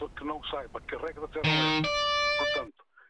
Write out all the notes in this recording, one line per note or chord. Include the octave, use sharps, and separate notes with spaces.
D#3
D5